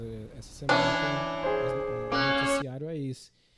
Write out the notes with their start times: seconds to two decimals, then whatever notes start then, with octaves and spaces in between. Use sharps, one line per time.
0.69 E3 C#4 D4 E4
1.43 G#4 C5
2.12 A#3 C#4 C#5 D6 F#6